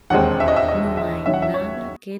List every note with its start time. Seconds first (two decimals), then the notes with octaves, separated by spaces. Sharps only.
0.10 E1 D#2 D#3 G#3 C4 F#5
0.40 E5
0.48 D#5
0.56 E5
0.68 D#5
0.97 E5
1.26 D#2 D#3 F#3 C#4 E5
1.33 F#5
1.42 E5
1.54 C#5